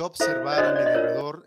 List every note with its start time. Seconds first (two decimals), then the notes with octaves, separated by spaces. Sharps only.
0.20 E4 A4 C5 E5
0.52 D5
0.57 D4 F#4 A4 C5 D#5
0.66 C#5
0.76 D5
0.86 D#5
0.95 F4 A#4 C#5